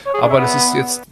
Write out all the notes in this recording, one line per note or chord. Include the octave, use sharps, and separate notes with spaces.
C#5
G#4
D4
E5
B3